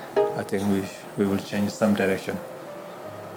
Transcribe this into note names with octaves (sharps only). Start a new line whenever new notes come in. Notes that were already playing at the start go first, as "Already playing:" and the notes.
D#4 G#4 A#4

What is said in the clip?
I think we, we will change some direction.